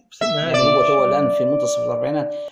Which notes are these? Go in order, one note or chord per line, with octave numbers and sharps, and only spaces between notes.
E5
D5